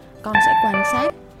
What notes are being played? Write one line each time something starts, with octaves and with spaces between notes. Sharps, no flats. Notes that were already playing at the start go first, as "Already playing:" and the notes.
A5
D5